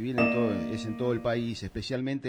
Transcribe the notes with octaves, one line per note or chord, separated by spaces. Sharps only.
A#3 D5 D#5 E7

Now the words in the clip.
bien en todo, es en todo el país, especialmente